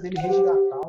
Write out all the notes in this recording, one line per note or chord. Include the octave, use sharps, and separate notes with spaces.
F#5
C5
G4